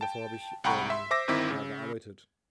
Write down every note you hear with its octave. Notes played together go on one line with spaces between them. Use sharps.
G5 A5
C2 F#5 G5 A#5 B5 C#6
E5 C6
C5 E5 D6 E6 A#6
G1 D#3 C4 E4 D6 B6
C#3